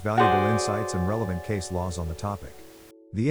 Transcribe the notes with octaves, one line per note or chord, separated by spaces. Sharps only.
F#4 G#4 C5 D5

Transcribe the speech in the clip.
valuable insights and relevant case laws on the topic. The